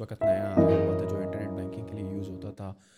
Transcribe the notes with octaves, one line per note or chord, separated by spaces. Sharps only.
E5
F#2 E3 A#3 D#5